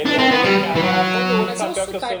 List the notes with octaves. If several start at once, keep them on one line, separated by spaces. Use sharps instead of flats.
D4
C4
B3
G3
E3
F#3